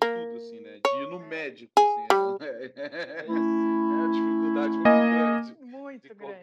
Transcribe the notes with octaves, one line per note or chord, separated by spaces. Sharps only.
A#3
C#5
G#4
G3
A3 C#4 E4
A#3 D#5 G#5